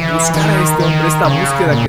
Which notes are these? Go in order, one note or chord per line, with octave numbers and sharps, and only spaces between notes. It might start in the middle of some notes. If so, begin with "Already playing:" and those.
Already playing: E3
D#3
D#3
C#3
A#2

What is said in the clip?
Buscar a este hombre, esta búsqueda que